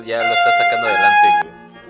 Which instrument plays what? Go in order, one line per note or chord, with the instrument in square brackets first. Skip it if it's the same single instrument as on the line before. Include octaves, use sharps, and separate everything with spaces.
[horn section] F5
G#5